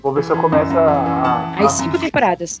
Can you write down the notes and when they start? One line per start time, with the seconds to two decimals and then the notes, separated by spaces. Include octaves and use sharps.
0.16 E3
0.34 E3
0.52 F#2
0.70 F#2
0.88 E3
1.06 E3
1.24 E3 F#5 A5
1.42 E3
1.60 F#2
1.79 F#2